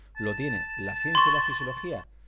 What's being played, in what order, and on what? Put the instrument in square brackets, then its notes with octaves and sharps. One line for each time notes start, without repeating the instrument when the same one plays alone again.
[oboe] A5
[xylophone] C6 C#6